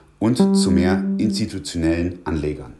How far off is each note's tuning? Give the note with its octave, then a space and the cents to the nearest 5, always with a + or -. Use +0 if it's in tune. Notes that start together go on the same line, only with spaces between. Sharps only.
G3 -5